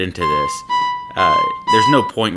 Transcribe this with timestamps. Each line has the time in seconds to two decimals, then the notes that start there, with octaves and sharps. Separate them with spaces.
0.21 C6
0.70 B5
1.19 C6
1.68 B5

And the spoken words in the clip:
into this. Uh, there's no point